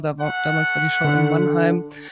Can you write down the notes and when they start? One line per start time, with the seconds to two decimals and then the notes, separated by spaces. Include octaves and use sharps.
0.20 A3 F#5
1.04 D3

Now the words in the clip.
Da war damals war die Show in Mannheim,